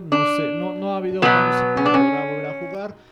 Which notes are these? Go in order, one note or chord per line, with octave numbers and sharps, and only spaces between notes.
D4
B2 F#3 B3
C#4
D4
C#4